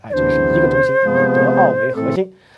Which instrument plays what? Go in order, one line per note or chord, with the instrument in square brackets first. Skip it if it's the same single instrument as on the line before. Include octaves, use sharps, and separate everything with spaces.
[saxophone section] D2 C3 E3 B3 D4 [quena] C5 D5
[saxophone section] C3 F3 G#3 B3
[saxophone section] A2 E3 A3 C4 [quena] A4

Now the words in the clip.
哎，这个是一个中心，以德奥为核心。